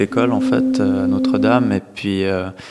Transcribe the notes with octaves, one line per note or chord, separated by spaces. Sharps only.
C4